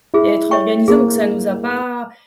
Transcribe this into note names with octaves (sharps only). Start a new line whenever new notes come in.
E4 G#4
C#5 E5 G5 C#6
A#3 G#4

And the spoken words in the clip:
et être organisé. Donc, ça nous a pas.